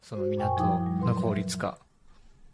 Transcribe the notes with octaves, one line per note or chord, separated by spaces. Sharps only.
F#4 C5
F#2 A#2 G5 G#5 C#6
F3 D#4 E4 G5 D6 D#6
G3
A#2 F#3 B4 C6
E5